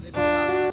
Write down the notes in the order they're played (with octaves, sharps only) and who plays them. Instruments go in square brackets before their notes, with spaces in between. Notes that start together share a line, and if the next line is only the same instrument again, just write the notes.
[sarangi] D4 [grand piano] F4
[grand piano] F#4